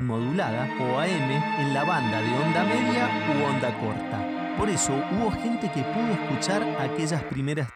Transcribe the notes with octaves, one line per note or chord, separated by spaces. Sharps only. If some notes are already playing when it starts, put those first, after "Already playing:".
D#3 A3 D#4 A5
A#5
A5
A2 F3 A3 D#4
A5
F3 C4 D#4 F5
D#3 A3 D#4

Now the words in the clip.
modulada o AM en la banda de onda media u onda corta. Por eso hubo gente que pudo escuchar aquellas primeras